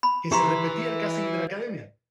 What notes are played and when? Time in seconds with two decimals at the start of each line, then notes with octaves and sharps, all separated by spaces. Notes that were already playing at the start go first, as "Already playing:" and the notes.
0.03 B5
0.32 E4 G4 B4 A#5 C6